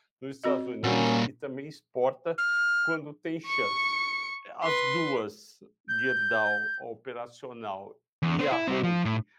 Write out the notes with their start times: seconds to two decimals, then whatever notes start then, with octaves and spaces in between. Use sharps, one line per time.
0.44 C4 F#4 D#5
0.84 A#2 G3 A#3 C#4 F#4 F#5 G#5
2.38 F6
3.46 C#6 C#7
4.63 B4 C6
5.89 G6
8.22 E2
8.39 B3 C5
8.51 E4
8.68 G3 C4
8.83 F3
9.05 A2